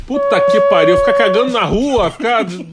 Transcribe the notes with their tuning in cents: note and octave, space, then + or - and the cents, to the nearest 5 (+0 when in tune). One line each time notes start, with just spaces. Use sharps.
C#5 +20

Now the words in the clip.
Puta que pariu. Ficar cagando na rua, ficar.